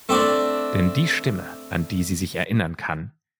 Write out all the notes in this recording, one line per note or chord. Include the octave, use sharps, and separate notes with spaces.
A3 C4 D4 D5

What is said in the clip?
Denn die Stimme, an die sie sich erinnern kann,